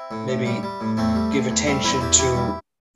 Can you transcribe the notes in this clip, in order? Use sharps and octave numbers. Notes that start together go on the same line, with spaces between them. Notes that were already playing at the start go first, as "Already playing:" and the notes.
Already playing: C4 E4
A2
A2
G3
G3
A2
E2 A3 C4
G3
D3
E2
G3 A3 C4
E2 C4 E4
E2 E4 G4
E2 E4 G4
G3